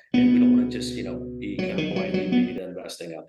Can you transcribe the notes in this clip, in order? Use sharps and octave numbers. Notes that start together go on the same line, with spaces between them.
C#2 B2 B3
F#3
D#3
F#3
F#3
B3